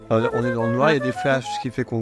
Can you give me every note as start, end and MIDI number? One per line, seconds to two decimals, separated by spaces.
0.18 0.29 70
0.31 0.39 69
0.43 0.53 72
0.59 0.78 73
0.80 0.92 57
0.99 1.11 74
1.15 1.26 78
1.31 1.38 59
1.44 1.60 80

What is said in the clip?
Alors, on est dans le noir, il y a des flashs, ce qui fait qu'on